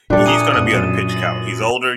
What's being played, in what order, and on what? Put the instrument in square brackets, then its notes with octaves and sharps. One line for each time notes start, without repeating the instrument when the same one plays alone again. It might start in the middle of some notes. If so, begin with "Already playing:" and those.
[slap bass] A#2 E3 [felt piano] G3 [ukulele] D4 A4
[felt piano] G#5 A#5 [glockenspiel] D#6 C#7 D#7
[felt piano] A1 B2 D#6 [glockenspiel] F#6
[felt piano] F#2 [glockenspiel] A6 D#7 E7
[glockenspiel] A6 A#6 F#7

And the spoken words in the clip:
He's going to be on a pitch count. He's older.